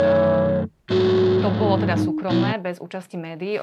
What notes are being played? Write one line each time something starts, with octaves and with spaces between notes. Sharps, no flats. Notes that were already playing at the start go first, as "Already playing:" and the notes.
Already playing: F#2 D#3 A3 C#5
G#2 F#3 A3 F#4
F#4
E4
D#4
B2 F#3 E4